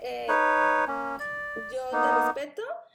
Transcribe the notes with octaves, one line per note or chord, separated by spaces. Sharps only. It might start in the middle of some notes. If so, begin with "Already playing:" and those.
D#4 B4 C#5
A#3 C#4
D5
A#3 B3 D#4